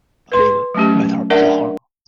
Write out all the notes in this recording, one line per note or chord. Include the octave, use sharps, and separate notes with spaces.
B4 C6
F#3 A3 C#4 G4
D4 A#4 D5 E5 F#5